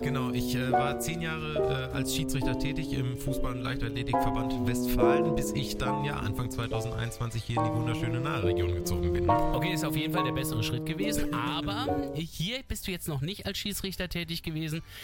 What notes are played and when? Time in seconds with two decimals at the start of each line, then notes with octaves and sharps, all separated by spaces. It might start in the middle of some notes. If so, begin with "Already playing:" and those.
Already playing: B2 A4 C#5 F5
0.70 A#2 F#4 A#4 D5 F#5
1.56 G4 A#4 D#5
1.93 C#3
1.98 C3
2.41 C3 D#4 G#4 C5 E5 A5
2.85 C#3
3.27 C3 F#4 A#4 D5
3.71 C#3
4.13 C3 C5 F5 G#5 B5
4.56 B2
4.99 A2 F4 G#4 B4 D#5
5.42 G#2
5.85 G#2 C5 F5 A5 C#6
6.21 B2
6.28 C3
6.71 F4 A4 C#5 E5 G5
7.57 D#3 A#4 D5 G5 A#5 C#6
8.00 E3
8.42 F3 F4 A4 D5
8.85 F3
9.28 D#3 A#4 D5 F5 A#5 C#6
10.14 G#4 C#5 F#5 A#5 C#6
10.99 D3 G4 B4 D5
11.42 D3
11.85 C#3 G4 A#4 C#5 F#5